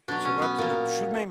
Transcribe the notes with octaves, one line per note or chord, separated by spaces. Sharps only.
B2 F#3 D4
C#4
B3
A#2 F#3 A#3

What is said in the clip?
Sebahattin'ciğim düşürmeyin